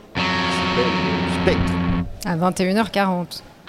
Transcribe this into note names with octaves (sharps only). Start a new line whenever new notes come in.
F2 F#3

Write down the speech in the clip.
qui s'appelle euh, Spectre. À 21h40.